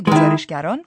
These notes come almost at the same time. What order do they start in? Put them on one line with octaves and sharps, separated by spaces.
G#3 D#3 E4